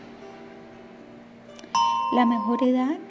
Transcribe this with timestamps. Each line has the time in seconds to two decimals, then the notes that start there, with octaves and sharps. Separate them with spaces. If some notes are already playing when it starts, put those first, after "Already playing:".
1.75 A#5 C6